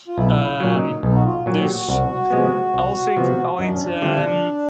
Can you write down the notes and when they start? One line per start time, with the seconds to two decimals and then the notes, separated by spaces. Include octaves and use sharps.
0.08 F4
0.18 B1 E4
0.60 A#2 F#3
0.74 D#4
1.02 B1 D#4
1.15 F#4
1.25 F4
1.46 A#2 F#3 F#4
1.61 G4
1.67 F#4
1.88 C2 F#4
2.31 C3 F3 G#3 B3
2.74 C2
3.17 C3 F3 G#3 B3
3.59 F#2 D#4
3.67 D4
3.75 C#4
3.82 D4
4.02 D3 G3 C4 F4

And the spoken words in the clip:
Ehm, dus als ik ooit, ehm,